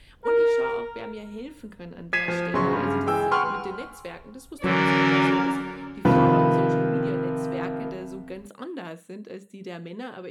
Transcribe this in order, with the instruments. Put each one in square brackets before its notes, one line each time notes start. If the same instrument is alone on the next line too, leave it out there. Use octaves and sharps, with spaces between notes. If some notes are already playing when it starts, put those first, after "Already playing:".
[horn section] A#4
[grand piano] G#6 B6 C7 D#7 E7
F3
A#1 C#3 F#3 B3 C6 C#6
G2 C#3
E3 G#3 G5 E6
B4 F#5 G5 C6 C#6 F6
[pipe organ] D3 E3 [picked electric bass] F#3 [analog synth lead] C#4 [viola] A#4 D5
[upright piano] C3 D#3 F3 F4 B4